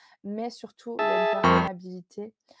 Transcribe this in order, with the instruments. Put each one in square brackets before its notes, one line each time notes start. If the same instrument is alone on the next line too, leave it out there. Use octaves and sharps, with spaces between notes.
[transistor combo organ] G#4 E5 A5
[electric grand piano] F2 C#6 [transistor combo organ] A#4 C5